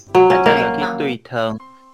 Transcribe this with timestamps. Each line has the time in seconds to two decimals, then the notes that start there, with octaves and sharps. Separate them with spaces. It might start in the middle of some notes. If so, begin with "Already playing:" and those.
0.15 F#3
0.30 C#4
0.46 A#3